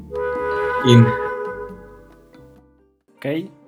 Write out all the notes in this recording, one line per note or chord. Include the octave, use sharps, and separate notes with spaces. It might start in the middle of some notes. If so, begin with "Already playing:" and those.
G#4 B4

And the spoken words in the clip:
In. Ok.